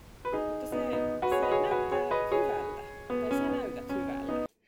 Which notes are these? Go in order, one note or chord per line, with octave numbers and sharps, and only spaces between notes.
B4
D#4 G#4
B3 D#4
B3 D#4
F#4 B4
G#4 C#5
B4 D#5
G#4 C#5
F#4 B4
G#4 C#5
B4 D#5
G#4 C#5
B3
C#4
B3
C#4
B3 D#4